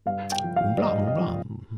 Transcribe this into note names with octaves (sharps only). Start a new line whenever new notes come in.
G2 F5
G5
F3
F5
D5
G2 D#5
D#5
F3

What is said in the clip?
Umblam, umblam.